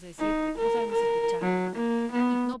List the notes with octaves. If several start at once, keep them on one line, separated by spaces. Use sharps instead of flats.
D#4
A#4
A#4
F#3
A#3
B3